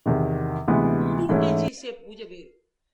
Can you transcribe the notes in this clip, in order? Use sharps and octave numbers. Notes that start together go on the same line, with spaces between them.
E2 C3 D#3
D2 C3 E3 G#3 B3
G#2 E3 A3 C#4 E4